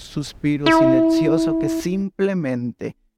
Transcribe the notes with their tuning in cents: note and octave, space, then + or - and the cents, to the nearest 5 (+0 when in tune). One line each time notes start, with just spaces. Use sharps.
E4 -20